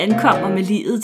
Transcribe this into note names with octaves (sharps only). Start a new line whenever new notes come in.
C3 A#3
D#3 F#3